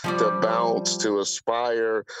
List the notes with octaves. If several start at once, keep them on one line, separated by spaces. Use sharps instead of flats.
F3 G3 D5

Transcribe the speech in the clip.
to Bounce to Aspire